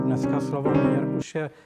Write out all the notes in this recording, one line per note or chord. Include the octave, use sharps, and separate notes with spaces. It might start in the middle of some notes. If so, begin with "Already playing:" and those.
Already playing: C3 D#3 G3
C#4
C3 D#3 G3 C4
C#4
C4